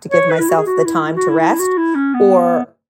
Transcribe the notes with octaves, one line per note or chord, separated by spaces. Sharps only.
C#5
B4
E4
F#4
G#4
F#4
E4
E4
F#4
E4
E4
F#4
E4
C#4
B3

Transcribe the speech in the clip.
to give myself the time to rest, or